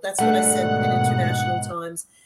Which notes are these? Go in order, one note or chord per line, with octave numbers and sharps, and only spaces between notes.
G#2 B2 D#3 G3 A3 D4 F#5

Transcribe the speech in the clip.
That's what I said in international times,